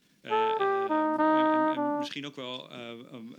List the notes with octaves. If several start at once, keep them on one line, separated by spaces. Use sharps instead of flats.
A4
G4
D#4
D#4
D4